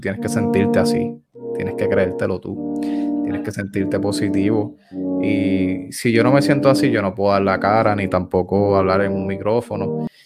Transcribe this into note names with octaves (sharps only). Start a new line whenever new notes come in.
D#2 D3 F3 A#3
B2 G#3 C#4 F4 A#4
D#2 D#3 G3 A#3 D4
E2 B2 F#3 A3 D4
F#2 D#3 F#3 A3 C#4
G#2 E3 G3 B3 D4
D#2 D3 F#3 A#3 C#4
A1 G2 D#3 G3
D#2 D#3 G3 A#3